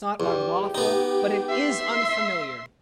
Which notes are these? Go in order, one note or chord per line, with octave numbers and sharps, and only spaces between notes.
E2 G4
B3 D#4
E5 C6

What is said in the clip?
not unlawful, but it is unfamiliar